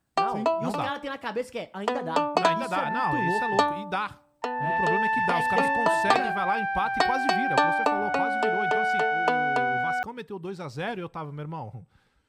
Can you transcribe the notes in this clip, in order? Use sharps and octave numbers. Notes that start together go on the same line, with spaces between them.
G4
E4
D4
B3
D4
F#4
E4
A5
D4
B3 A5
A3
B3 A5
C#4
E4
G4
F#4 G5
F#4
F#4
D4
D4 F#5
C#4
A3
A3
A3
B3
B3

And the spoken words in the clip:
Não, Sim, e não os caras têm na cabeça que é, ainda dá. Não, ainda Isso dá. é não, muito isso é louco. velho. E dá. É. O problema é que dá. É Os caras que ele conseguem, vai lá, empata e quase vira. É O que você falou, É. quase virou. Então, assim, o, o Vascão meteu 2 a 0 e eu tava, meu irmão.